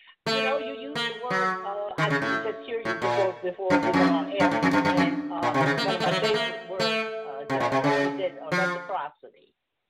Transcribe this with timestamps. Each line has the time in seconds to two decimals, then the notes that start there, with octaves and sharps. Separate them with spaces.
0.26 A3
0.95 A#3
1.30 F#3
1.98 D#3
2.10 C#3
2.22 A2
2.85 A2
3.02 A#2
3.70 F#2
3.83 A2
3.93 F2
4.40 F#2
4.51 A2
4.63 F2
4.73 F#2
4.85 F#2
4.97 F2
5.43 A#2
5.54 C3
5.61 D#3
5.66 C#3
5.78 A#3
5.88 A3
6.00 A3
6.06 F3
6.11 F#3
6.23 A3
6.34 A#3
6.80 A3
7.50 C3
7.60 A#2
7.72 C3
7.84 C#3
8.52 F3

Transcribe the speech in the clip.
you know, you used the word. Uh, I could just hear you before before we went on air, and uh, it's one of my favorite words, uh, Jennifer. You said uh, reciprocity.